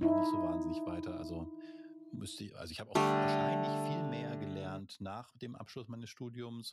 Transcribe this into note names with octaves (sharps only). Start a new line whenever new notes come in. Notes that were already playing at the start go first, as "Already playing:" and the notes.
D#4 E4
D3 G3 A3